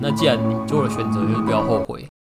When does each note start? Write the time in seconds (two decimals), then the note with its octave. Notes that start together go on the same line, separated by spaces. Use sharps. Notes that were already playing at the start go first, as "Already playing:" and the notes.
Already playing: A2
0.10 B5
0.19 C#4 C#6
0.45 A2 C#6
0.70 G#3
0.77 C#6
0.83 D#6
0.96 A2
1.22 E3 D#6
1.34 C#6
1.47 C#4 B5
1.60 C#6